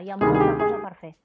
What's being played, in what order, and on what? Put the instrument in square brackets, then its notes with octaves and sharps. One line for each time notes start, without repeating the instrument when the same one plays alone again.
[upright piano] D2 C3 D#3 G3 G#4
G#4
G4
G#4